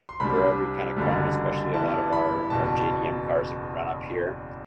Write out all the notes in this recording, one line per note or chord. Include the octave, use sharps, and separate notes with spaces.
C6
C2 C3 G3 D4 B5
F#1 F#2 D3 G3
G2 E3 G3 B3 E4 A5
B5
F#1 E2 B2 A5